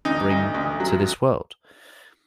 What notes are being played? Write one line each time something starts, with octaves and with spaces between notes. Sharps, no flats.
D2 D#4
D2
D2
F#3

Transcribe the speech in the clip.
bring to this world?